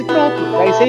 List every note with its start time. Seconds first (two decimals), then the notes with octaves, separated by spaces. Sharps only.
0.09 B3 E4
0.37 A3
0.52 A4 E5 B5
0.66 A3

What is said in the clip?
e pronto. Aí você